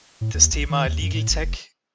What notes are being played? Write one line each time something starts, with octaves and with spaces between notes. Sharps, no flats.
A2
D#2
A#1
D#3
D#2
F#2
A2
G#1
F1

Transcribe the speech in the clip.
das Thema Legal Tech